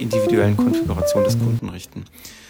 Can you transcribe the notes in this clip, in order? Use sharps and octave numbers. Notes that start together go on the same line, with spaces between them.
C5
F4
G#2
B3
E4
E2
D5
C5
A#2
A#2